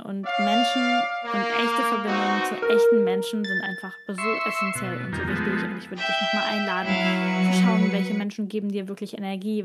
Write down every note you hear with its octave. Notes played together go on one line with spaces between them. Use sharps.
C#5 D5 F5
A#3
B2 C4 D#4 F#4
A#4
A6
E5 C6 C#6 E6
B2
F2 D#3 G3 A#3
F3 G#3 A3 B3
E5 G5 G6
F#3 E4 F5
B4 C#7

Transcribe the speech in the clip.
Und Menschen und echte Verbindungen zu echten Menschen sind einfach so essentiell und so wichtig. Und ich würde dich nochmal einladen, zu schauen, welche Menschen geben dir wirklich Energie.